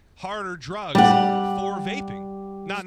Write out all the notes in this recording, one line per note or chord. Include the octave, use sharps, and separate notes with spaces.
G3 F#5